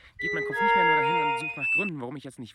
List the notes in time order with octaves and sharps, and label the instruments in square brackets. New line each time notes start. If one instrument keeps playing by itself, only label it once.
[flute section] G#4 [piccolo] B6
[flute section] A#4 F5 A#5 [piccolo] G#6
[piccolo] D#7
E7